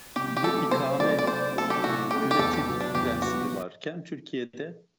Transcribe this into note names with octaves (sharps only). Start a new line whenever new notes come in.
C3 G4
G4
F#3 A3 A4
C3 C5
F#3 A3 D5
D5
C3 C5
F#3 A3 A4
G4
C3 F#4
F#3 A3 G4
G4
E2 A4
G4
B2 F#3 B3
D4
E2 G4
B2 F#3 B3 F#4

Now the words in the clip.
bir ikame e, üretim prensibi varken Türkiye'de